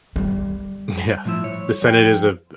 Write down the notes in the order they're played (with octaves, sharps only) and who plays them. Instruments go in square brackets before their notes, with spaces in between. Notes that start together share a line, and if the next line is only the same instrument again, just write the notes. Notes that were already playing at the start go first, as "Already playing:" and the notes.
[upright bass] G3
[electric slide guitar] A2 F3 E4
C#5
F2 G5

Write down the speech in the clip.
Yeah, the Senate is a